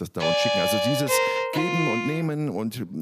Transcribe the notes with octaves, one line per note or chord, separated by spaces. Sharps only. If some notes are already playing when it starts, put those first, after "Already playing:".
D5 G#5
A#4 C5
F4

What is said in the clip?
das dauernd schicken. Also dieses Geben und Nehmen und